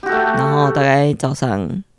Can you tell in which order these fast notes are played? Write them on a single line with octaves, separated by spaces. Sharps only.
G4 F#4 A4 A3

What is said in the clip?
然后大概早上